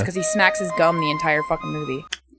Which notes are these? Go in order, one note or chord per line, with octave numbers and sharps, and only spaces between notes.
D#5
C6
D#6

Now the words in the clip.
because he smacks his gum the entire fucking movie.